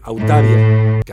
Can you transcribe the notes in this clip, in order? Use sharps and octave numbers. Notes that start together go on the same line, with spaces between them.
A2